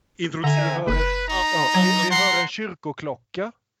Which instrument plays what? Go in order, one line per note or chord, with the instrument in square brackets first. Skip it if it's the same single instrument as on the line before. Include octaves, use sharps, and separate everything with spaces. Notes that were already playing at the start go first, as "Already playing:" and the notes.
[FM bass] D3 [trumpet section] E5 G#5 A#5
[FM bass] F#1 [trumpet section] B4
[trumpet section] D#4 A#5
[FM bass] F#3
[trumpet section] F#5 A#5 C6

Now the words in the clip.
Vi introducerar hör, en- ja, vi, vi hör en kyrkoklocka